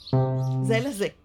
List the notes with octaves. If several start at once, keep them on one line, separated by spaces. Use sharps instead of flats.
C3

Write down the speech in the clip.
זה לזה,